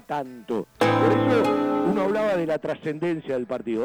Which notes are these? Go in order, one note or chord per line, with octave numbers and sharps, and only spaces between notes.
A2 E3 A3 C4 D4 D#4
G#4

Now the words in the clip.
tanto, por eso uno hablaba de la trascendencia del partido.